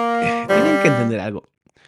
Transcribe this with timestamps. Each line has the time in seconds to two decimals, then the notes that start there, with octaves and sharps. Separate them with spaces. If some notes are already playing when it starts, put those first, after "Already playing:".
Already playing: A#3
0.47 G2 D3 F3 G3